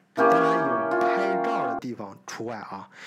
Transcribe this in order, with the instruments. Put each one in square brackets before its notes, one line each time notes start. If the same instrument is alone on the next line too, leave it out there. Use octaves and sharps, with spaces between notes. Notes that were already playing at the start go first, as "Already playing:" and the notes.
[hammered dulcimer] E3 A#3 C#4 G4
F4